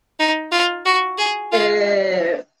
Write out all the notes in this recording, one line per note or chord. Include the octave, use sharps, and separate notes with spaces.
D#4
F4
F#4
G#4
F4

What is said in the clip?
é,